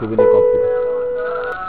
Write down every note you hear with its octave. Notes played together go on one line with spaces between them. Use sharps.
A4 B4